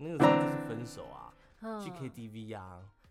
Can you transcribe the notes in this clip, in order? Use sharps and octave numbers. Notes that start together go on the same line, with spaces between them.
D3 E3 C4 D4 A#5